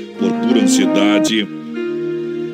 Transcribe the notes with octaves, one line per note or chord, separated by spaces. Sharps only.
A#3
C4
D#4